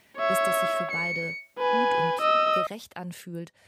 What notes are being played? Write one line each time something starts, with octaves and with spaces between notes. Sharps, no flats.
C#5 E5
C#7
B4 G#5
D#5 E6